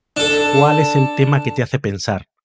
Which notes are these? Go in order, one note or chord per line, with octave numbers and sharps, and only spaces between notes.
D4 A4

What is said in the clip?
cuál es el tema que te hace pensar